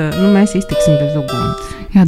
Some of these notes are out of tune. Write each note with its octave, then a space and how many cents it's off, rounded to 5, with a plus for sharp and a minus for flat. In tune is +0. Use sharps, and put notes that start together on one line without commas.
A#4 +25 D#5 +20
D4 +20 B4 +10
G4 +0 E5 +0